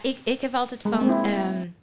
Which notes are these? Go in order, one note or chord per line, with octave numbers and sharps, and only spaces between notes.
G#3
A#3
C4
E4